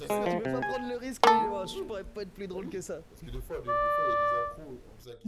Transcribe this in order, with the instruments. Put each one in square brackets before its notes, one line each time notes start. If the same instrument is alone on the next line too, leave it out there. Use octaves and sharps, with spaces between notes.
[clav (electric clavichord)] G#3
F3
C3
G#5
[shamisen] A#3 A4
[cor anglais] D5